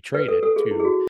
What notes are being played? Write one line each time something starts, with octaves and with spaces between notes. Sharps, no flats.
B4
A4
A4
G#4
E4
G#4
F#4